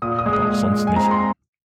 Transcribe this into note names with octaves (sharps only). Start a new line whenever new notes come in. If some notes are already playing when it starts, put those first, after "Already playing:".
A#2 D#6
D#6
G#3
D#6
A#2
G#3
G#5
C4 A#5
C6